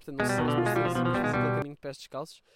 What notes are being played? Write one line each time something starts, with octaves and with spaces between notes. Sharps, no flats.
B2 G#3
G3
B2 D#3
D3
F4
G#3
G3 F4
F3
B2 F3
F3
B2 G3
G#3
B2 G3